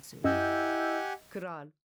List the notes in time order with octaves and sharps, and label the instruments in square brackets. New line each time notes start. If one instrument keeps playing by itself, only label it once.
[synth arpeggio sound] F#2 [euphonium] E4 [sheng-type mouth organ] G4 F#5 G#5 [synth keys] D#5 E6 G6